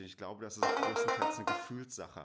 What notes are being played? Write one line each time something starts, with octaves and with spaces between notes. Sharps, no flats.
C4
A#3
C#4
C4
A#3
C4
D#4
F4